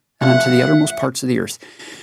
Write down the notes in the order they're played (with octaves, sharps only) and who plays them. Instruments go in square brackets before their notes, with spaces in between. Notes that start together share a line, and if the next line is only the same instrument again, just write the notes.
[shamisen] F3 A3 [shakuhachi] E5 [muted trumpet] F#5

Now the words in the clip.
and unto the uttermost parts of the earth